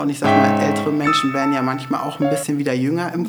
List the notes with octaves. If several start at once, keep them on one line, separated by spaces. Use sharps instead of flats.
G#2 C#4 E5 G5 C#6 B6
D#6 E6 A6 C#7
A5
C#5 F5